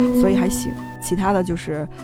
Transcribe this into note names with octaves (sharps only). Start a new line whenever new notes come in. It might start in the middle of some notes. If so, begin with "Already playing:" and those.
Already playing: B3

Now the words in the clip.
所以还行。其他的就是